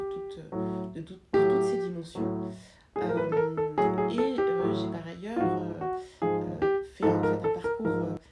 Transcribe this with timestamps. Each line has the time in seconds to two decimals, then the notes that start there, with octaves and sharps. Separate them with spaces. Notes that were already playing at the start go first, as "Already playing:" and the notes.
Already playing: G4
0.52 A2 F#3
1.33 A2 F#3 G4
2.15 A2 F#3
2.96 A2 F#3 G#4
3.09 A#4
3.17 B4
3.32 A4
3.37 A#4
3.57 A4
3.78 A2 F#3 G#4
3.98 G#4
4.18 A4
4.38 G4
4.59 A2 F#3
5.36 F4
5.40 G#2 F3 F#4
5.81 F#4
6.22 G#2 F3 G#4
6.62 G4
7.03 G#2 F3 A4
7.23 A#4
7.44 A4
7.64 A#4
7.84 G#2 F3 A#4